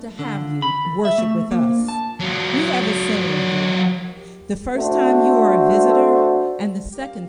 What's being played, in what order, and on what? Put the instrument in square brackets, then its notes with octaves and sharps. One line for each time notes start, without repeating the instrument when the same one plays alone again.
[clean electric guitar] D3
B5
E5
A3
A#3
A5
[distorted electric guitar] F#3 F4
[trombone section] A3 D4 F#4 A4 C5